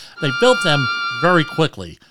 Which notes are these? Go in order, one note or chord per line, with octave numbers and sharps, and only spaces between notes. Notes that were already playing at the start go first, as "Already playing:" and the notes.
D6 F6